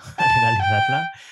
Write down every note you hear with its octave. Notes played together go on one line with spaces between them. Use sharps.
A5
G5